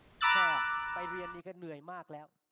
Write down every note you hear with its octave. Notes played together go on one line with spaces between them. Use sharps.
A#5 B5 D6 E6 F#6 A6